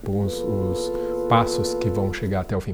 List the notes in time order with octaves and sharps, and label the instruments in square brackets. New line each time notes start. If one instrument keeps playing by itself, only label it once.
[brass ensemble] E2 A#2 F4 A4 B4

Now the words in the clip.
com os, os, passos que vão chegar até o fim.